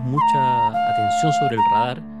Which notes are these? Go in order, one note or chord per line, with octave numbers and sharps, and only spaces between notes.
C6
A#5
F5
A#5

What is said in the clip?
mucha atención sobre el radar.